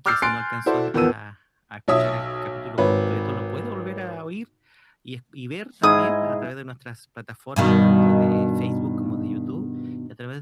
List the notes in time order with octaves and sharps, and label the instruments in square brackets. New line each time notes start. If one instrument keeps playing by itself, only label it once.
[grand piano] D6 E6 F6 G6 A6 C7
G#5 C6 F#6 A6 C7 D7
E4 F#4 A4 C5 D5
E2 D#3 F3 B3 E6 D#7
[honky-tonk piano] B1 C#5 E5 D#6
G#1 B4 C#5
[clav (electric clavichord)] G#2 [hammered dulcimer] E4 G#4 [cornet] D#5 [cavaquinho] D#6
[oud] G2 B2 D#3